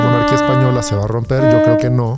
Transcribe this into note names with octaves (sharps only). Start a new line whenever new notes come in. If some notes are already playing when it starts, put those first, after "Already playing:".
Already playing: D4
D#4